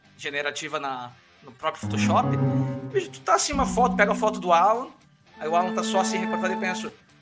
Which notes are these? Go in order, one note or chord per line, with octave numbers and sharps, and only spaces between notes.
G#2
B3
C#3
C3
F#3 B3
A3 A5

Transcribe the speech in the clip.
generativa na, no próprio Photoshop, tu tá assim uma foto, pega a foto do Alan, aí o Alan tá só assim recortado e eu penso,